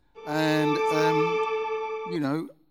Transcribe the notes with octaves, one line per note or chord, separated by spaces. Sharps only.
A4 D6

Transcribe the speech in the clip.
And, um, you know,